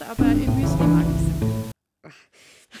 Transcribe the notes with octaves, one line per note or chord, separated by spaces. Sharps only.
E1 G#2 C4 D4
C2 A2
E1 C#3 E3
A1 E3 C4 D4
G#1 C#2 E3
A2